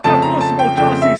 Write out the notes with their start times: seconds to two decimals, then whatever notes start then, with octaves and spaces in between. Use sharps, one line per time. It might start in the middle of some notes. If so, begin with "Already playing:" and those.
0.04 F2 C#3 F3 A3 C4 A5
0.22 A#5
0.41 A5
0.59 G5
0.77 F2 C#3 F3 A3 C4 G5
1.02 E5